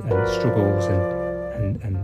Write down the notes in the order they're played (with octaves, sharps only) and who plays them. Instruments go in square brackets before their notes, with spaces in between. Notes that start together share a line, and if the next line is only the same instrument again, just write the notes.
[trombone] F3 [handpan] F#4 A#4 B4 [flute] D5